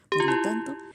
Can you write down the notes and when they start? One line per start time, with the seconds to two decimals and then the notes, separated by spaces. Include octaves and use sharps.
0.12 G4
0.20 F4
0.28 E4